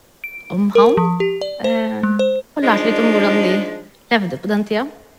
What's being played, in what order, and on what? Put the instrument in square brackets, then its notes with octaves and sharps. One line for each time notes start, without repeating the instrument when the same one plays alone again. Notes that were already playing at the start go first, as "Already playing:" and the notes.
[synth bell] D7
A#4
F3
G4
D5
C5
G#3
C5
[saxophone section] F3 G#3 D4 D#4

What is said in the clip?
om han. Eh, og lært litt om hvordan de levde på den tida.